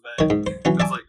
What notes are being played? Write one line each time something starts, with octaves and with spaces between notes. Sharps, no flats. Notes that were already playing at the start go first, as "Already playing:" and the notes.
D#3 C#5
G#2
C5
E3 F#3 C#4
D5 E5 G#5 A5 D6